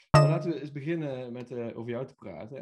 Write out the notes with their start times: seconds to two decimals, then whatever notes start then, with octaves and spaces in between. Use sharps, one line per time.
0.14 D3 F4 D#5 E7